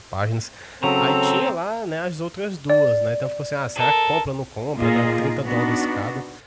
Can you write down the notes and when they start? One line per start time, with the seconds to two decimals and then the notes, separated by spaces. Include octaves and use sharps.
0.83 D#2 C#3 F#3 C4 A4 A#5
2.69 D5
3.75 A4 A#4
4.78 A#2 A#3 D#4 F4 G#4 D#5
5.45 B3 D4 D#4 F#4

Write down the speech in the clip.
páginas. Aí tinha lá, né, as outras duas, né? Então ficou assim, ah, será que compra ou não compra? Era 30 dólares cada.